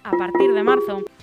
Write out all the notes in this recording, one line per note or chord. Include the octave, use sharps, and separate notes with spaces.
F4
F4
G4
G#4